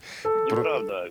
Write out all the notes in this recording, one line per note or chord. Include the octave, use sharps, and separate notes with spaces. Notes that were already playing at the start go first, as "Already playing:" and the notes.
A4